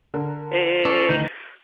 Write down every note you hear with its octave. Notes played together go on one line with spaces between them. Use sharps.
D3 A#4
C#4 A4 D5
D2 D#3 E3 D#4